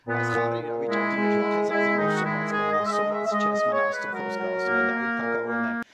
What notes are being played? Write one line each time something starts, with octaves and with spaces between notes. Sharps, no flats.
A#2 B3
A#2
A#2
G#3 E4
G#3
G#3
G#3 E4
D#3 D#4
F#4
G#3 E4
D#3 G#4
D#5
G#3
E5
D#5
G#3
E5
E5
G#3 D#5
D#5
G#3
C#5
G#3
B4
F#3 A#4
F#3
A#3
A#3
A#2
A#3